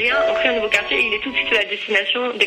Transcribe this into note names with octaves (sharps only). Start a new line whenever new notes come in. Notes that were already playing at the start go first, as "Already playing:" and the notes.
D4 F#4 A4 E5
B3 F#4 A4 C#6
C#4 E4 G4 B5